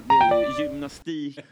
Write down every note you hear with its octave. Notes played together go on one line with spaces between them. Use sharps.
A#5
G5
D5